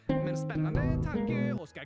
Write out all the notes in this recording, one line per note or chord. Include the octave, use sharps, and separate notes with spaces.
D#3 C4
D#3
D#1 G#1 B2
G#3 A#3
B2 G#3